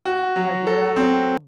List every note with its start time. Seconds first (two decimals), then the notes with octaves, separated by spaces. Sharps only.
0.05 F#4
0.36 F#3
0.67 A4
0.96 C4